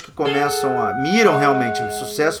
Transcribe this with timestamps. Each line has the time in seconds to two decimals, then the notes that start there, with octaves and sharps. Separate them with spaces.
0.25 G#4 A4 F#5
1.25 G#3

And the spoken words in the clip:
que começam a. miram realmente. O sucesso